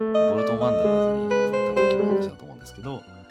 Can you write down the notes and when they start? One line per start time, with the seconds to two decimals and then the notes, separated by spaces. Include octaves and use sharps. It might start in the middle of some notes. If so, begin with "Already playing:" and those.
Already playing: A3
0.15 D#5
0.37 D5
0.61 D#5
0.84 G#3
1.30 B4
1.53 C5
1.76 G3 C5
1.99 G#3
2.09 G3